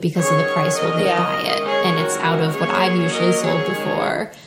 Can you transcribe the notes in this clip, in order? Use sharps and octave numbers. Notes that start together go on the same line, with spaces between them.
D#3 F#3 C#4 G#4 C#5
A#4 D#5
D#3 G#3 C#4
G#4 C#5
F#4 A#4
F#3 A#3 C#4 G#4 C#5
A#4 D#5
G#4 C#5
D#3 G#3 C#4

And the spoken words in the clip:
because of the price, will they Yeah. buy it? And it's out of what I've usually sold before.